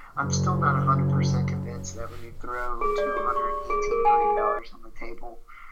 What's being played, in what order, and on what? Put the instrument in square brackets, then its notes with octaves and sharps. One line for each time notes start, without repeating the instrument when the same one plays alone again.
[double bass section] F#1 C#3
[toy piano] G#4
D5
G4
C#6
G#4
A#4
G#5
G#4
D#5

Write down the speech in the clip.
I'm still not 100% convinced that when you throw 218 million dollars on the table,